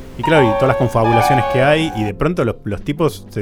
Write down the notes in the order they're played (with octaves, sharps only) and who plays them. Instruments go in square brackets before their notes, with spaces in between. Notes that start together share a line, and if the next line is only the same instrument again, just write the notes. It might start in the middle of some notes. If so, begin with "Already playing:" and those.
[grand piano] A#5
[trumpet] C#5 [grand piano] G5 A5
[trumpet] D5 [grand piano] G#5
[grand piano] G5
F#5 G#5
[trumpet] C#5